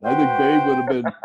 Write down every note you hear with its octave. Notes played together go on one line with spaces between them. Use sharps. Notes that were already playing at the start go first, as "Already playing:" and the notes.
F#4 B4 C5 G5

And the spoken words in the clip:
I think Babe would have been